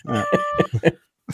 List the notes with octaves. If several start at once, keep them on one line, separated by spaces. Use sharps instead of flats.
D5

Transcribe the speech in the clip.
Ja.